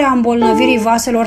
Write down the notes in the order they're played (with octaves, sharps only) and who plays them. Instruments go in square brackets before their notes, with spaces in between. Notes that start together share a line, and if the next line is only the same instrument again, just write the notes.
[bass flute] F#4 [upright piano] A4
[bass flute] D4
E4